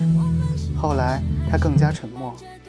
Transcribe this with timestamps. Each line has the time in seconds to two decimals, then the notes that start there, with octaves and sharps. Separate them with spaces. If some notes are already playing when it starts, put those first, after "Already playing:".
Already playing: E3
0.09 D2
0.24 E1
0.39 D3
0.54 E1
0.69 D2
0.85 E1
1.00 D3
1.15 E1
1.29 D2
1.45 E1
1.60 D3
1.76 D3 F3